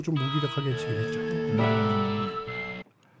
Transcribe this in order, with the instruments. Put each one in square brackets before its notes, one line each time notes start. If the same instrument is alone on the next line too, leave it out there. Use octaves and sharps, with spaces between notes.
[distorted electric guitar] E4 [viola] A#4 [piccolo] D#6
[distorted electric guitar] D#2 [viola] A4 [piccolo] G#6
[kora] G3 E5 F#5 [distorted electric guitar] A#4 D5 [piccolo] E6
[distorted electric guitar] B1 [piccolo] C7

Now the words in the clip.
좀 무기력하게 지긴 했죠. 음.